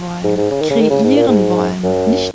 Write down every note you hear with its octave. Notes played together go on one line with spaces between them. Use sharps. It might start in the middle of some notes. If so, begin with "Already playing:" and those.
G#2
G#2
C#3
D#3
C#3
D#3
C#3
G#2
A#2
G#2
F#2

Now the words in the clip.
wollen, kreieren wollen, nicht